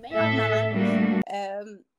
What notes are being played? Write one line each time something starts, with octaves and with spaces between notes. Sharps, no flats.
A2 A4 E5
G3 A3 A#3 D4 F#4